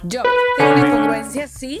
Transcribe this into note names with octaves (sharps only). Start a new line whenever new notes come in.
B4
D3 C#4